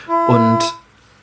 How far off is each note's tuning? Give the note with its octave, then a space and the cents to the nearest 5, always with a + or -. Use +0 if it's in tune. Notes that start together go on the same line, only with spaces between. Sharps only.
E4 +35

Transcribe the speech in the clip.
Und